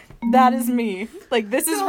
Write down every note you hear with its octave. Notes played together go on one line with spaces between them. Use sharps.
A#3